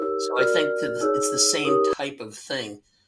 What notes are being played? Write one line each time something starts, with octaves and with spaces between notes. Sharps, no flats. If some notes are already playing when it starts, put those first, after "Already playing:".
Already playing: D#4 G4 A#4 C#5 E6
F#4 A#4 D5 F6
D#4 G#4 C#5 E6
D#4 G4 A#4 C#5 D#6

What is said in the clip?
So I think it's the same type of thing.